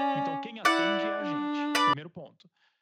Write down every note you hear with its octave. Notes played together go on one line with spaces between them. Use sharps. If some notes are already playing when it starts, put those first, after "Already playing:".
Already playing: C#4 D5
E4 D5 F#5
D4
B4 D5